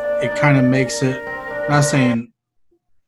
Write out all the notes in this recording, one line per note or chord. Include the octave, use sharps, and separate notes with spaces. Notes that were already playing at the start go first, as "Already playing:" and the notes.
Already playing: A#3 C4 D4 D5
D#4
D4
G#4
A#4
C4
D4
C4 D4
C4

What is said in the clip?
it kind of makes it not saying